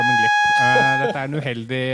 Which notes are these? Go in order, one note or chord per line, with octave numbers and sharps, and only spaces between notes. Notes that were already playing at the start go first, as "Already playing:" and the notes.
Already playing: G#5